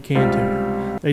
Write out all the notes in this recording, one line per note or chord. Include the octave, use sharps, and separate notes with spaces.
C#2 C3 G3 C4 F4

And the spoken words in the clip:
can to it. They